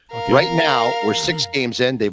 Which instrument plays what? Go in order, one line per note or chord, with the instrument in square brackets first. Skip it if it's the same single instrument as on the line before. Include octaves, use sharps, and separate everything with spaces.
[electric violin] A#4 F5